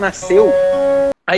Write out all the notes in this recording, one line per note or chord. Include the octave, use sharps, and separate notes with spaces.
F#3
F#3
F#3
C#4
E3